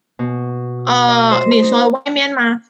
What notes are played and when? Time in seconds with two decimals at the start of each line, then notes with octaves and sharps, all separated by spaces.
0.19 B2
1.08 D#5
1.31 C5
1.62 D#4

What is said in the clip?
呃，你说外面吗？